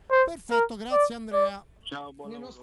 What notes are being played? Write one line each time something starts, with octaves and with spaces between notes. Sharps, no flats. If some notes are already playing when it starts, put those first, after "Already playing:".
C5
A#4
D5
D5